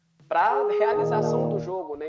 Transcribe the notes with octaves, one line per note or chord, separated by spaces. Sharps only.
G#4
A#2 D#3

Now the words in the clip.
para realização do jogo, né?